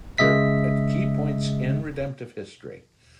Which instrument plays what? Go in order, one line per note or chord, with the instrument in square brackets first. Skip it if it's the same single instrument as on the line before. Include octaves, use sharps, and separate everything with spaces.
[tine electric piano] C#3 G#3 D#5 E5 B6